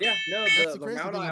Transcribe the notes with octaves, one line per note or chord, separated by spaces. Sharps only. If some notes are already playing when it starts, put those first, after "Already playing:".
A6 C#7 E7 G7
A6 C#7 E7 G7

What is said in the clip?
yeah. No, the, the the, round I it.